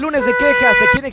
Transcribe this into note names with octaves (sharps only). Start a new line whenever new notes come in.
B4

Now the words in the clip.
lunes de quejas aquí en